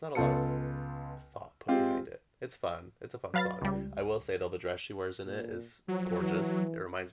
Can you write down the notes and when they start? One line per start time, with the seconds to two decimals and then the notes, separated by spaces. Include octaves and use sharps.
0.15 C#2 B3 F4 A4 C#7
1.68 G#3 C4 F4 G4
3.34 F#3 B4 F5 B5 A6
3.62 C#2 G3
5.26 A#2
5.88 F3 F#3
6.21 E3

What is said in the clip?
not a lot of thought put behind it. It's fun. It's a fun song. I will say though, the dress she wears in it is gorgeous. It reminds